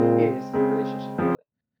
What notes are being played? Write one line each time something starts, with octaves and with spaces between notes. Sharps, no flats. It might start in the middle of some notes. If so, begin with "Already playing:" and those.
Already playing: A#2 C#3 G#3 C4
C#3 G#3 C4
C#3 F3 C4